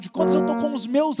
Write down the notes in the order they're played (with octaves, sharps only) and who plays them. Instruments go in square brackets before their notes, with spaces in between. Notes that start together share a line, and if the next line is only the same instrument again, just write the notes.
[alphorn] F#3 [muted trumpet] A#3